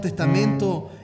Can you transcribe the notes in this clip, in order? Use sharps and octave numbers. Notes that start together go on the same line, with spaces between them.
C#3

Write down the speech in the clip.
Testamento,